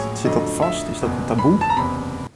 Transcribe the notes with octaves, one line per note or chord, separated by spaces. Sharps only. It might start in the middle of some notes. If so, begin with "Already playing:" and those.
Already playing: A#1 A2 F#3 A#3 G#4 C#5
F2 D3 F#3 A3 D#5
E5
F#1 E2 B2
B5
A5
A#5
F#1 E2 C3 B5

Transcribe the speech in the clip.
zit dat vast? Is dat een taboe?